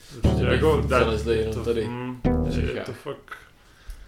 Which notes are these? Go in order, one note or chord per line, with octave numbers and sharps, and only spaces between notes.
D2 A2 C3 F#3
D1 D#2 B3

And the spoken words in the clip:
určitě, jako, furt zalezli jenom tady mm, je, je to fakt,